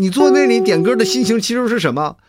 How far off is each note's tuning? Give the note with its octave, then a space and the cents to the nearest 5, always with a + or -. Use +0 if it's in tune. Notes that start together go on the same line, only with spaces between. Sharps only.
F#4 +30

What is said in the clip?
你坐那里点歌的心情其实是什么？